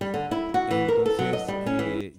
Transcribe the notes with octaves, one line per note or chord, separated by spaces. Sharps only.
G3
D3
E4
F#4
E3
A#4
A4
F#3
D#5
G3
C#4
E3